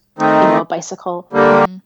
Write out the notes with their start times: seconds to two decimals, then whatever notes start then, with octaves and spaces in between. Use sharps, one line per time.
0.18 D#3 A3 C4 D#4
1.33 D3 G3 A#3